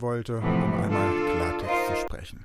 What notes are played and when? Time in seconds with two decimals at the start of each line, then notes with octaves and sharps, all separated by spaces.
0.41 A2 C3 E3 F3 B3
0.90 D4 F4 A4
1.64 D#4 F4 A#4 C5 D#5